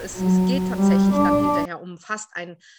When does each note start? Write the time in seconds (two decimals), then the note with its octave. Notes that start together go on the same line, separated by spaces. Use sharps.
0.15 F#3
0.76 G3
1.12 D4